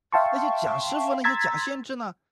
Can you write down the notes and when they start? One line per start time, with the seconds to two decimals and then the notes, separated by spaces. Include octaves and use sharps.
0.12 E5 F5 G5 A5 C6 C#6
1.24 A#5 C6 E6 G#6 A6 B6